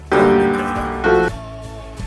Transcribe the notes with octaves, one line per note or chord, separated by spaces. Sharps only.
F#2 D3 G3 A#3 G4
F3 A3 F#4